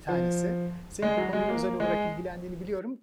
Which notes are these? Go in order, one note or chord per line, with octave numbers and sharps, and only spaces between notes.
F3
G#3
F#3
G#3
A#3
G#3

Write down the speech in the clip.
tanesi. Senin bu konuyla özel olarak ilgilendiğini biliyorum.